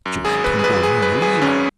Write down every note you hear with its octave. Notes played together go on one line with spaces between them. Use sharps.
F#2
G#1 G#4
G#1 B4
G#4
G#1 B4
G#1 G#4
G#1 B4
G#1 G#4
F#2 C#4